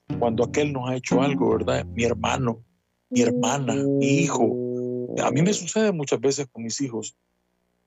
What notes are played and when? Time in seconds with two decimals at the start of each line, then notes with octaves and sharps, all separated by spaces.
0.10 F#2 B2 D3
1.11 D#1 F3 C4 C#4
1.51 F2
3.12 B3
3.67 C#3
4.34 B2
5.08 A#1